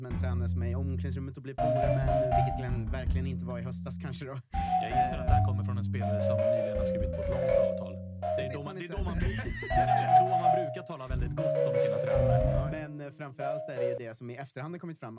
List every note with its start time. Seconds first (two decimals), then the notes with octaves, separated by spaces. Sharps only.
0.11 F2
1.58 B2 D#5 F5
1.76 F5
1.82 C3 D5 E5
2.02 D3
2.08 C#3 D#5 F5
2.32 C3 F5 G5
2.50 B2
2.69 A2
2.87 E2
3.06 F2
4.54 F2 G5
4.67 F#5
4.79 F5
4.90 E2 E5 F#5
5.01 F2
5.12 E2
5.27 G2 E5 F#5
6.01 D#5 F5
6.19 C#5 D#5
6.39 C#5 D#5
6.56 C5 D5
6.75 F#2 C5 D5
7.00 E2
7.13 D5
7.23 F2 C#5
7.32 C5 D5
7.42 E5
7.49 F#2 C#5 D#5
8.23 D#5 F5
8.97 F2
9.14 G#2
9.22 A2
9.46 A#2
9.70 B2 E5 F#5
9.83 F#5
9.89 F5 G5
10.07 E5 F#5
10.26 E5 F#5
10.40 F#5
10.44 D#5 F5
11.10 C#3
11.19 D3
11.38 C#5 D#5
11.55 B4 C#5
11.74 B4 C#5
11.92 C5 D5
12.07 C#5
12.11 B2 C5 D5
12.27 C3 D#5 F5
12.41 C#3
12.47 D5 E5
12.54 D3
12.66 D#3
13.40 D#5 F5
13.77 B4 C#5